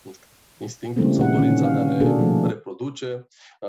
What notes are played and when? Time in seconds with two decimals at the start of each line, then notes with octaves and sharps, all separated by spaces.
0.96 C#3 E3 G3 A3 A#3 C4
1.18 A#2 D#3 F#5
1.35 D3 D#3 A3 A#3 C#4
1.64 F5
2.00 B2 A#3 D4 F#4 G#4 A4
2.19 F3 A3 A#3